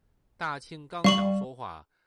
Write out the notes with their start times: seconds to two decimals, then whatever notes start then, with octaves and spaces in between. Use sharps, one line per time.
1.04 G3 F5 C#6 F#7